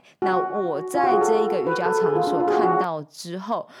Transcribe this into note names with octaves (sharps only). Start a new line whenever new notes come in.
F#4
F4
F#4
G#4
A4
B4
A4
G#4
F4
D4
F4
G#4
F#4
F#4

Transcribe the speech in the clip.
那我在这一个瑜伽场所看到之后，